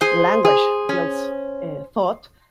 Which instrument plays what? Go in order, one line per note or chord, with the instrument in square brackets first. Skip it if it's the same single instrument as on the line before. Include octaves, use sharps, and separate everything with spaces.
[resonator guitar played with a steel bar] G#4 [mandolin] C5
[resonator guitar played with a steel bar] G#4
C#4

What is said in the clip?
language builds uh, thought,